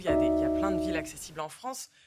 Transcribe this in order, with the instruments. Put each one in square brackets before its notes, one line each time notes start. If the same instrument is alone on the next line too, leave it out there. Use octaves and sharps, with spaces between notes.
[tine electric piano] D2 D#4 F#4 D5 E5